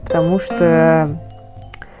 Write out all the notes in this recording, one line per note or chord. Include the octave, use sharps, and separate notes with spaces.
C5
A#3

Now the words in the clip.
потому что